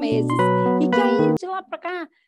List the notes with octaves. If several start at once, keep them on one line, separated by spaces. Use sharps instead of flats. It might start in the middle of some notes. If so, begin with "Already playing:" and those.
Already playing: D4
B2
C6
F#3 B4 B5
B3
A#3 B4 B5
D#3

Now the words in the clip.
meses. E que aí, uhum. de lá para cá,